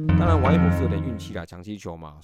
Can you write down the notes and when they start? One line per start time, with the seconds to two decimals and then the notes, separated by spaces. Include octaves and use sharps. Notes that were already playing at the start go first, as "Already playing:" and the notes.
Already playing: D#3
0.09 F2
0.26 F2
0.44 F2